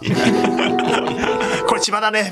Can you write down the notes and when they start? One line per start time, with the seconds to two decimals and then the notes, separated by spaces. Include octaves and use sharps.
0.15 B2 G3 E4 F#4
0.34 F#4 G#4
0.52 F4 G4
0.71 F#4 G#4
0.89 G#4 A#4
1.27 A4 B4
1.59 B4
1.64 A#4 C5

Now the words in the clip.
みたいな。これ千葉だね？